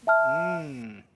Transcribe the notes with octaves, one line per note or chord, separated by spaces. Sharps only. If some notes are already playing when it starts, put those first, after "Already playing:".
E5 A5 F6